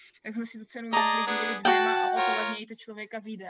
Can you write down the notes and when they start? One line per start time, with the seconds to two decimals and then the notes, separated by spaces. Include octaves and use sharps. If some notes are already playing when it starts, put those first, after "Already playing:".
0.93 G#4 D5 D#5 A5 A#5
1.27 B3 D4 G#4
1.65 F#4 F#5 G5 A5
2.17 F4 A#4 C#5